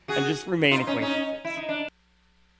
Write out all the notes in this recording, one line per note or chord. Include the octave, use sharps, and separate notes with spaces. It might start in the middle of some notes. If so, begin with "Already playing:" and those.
F#4 G#4
D#4 F4
C#4 D#4
C#4 D#4
E4
D#4
D4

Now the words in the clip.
and just remain acquaintances.